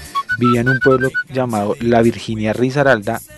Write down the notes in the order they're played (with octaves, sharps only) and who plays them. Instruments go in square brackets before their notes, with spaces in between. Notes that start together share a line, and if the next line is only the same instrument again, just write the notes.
[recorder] C#6
F#6
E6
F#6
G6
F#6
E6
G6
F#6